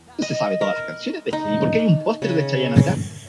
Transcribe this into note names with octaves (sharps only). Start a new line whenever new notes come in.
D#5
A#4
D#4
C#3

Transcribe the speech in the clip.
se sabe todas las canciones de Chayanne. ¿Por qué hay un póster de Chayanne